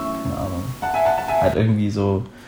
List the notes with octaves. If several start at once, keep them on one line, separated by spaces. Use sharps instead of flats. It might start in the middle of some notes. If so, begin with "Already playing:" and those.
Already playing: F#2 E3 A3 C#4 C#6 E6
F#5 A5
E5 G#5
F#5 A5
F#5 A5
E5 G#5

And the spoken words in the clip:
keine Ahnung. Halt irgendwie so,